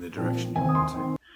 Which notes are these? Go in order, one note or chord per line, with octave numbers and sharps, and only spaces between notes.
A#2 F3 C4
D#2 D#3 C4 G#5
D#6
C6
D#3 C4